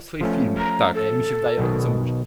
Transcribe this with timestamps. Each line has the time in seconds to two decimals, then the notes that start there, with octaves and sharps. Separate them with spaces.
0.21 F3 A3 C#4
0.58 A#5
0.94 A4
1.58 B1 B2 D#3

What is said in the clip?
w swojej firmie. Tak. E, mi się wydaje o tym, co mówisz.